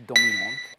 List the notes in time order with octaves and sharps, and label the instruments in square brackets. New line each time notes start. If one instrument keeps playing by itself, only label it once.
[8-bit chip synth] B6